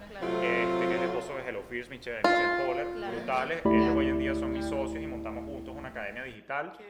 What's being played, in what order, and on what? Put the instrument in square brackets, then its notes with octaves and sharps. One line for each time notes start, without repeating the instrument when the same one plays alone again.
[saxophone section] C3 F#3 A3 C4 F4
[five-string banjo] F4
[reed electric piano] D2 A3 E4 G4 D5 B5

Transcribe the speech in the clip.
claro. Este, que es el esposo de Hello Fierce, Michelle, Michelle Poller, Claro. brutales. Ellos hoy en día son mis socios y montamos juntos una academia digital.